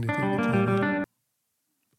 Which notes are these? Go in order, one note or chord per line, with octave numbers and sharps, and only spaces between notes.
D4
G3
A#3
G3
G3
D4